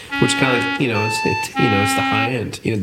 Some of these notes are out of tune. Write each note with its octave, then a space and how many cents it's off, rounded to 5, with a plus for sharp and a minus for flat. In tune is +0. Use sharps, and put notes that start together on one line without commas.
C#4 +15
A5 +5
C4 +45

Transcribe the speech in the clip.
which kind of you know it's it, you know it's the high end, you know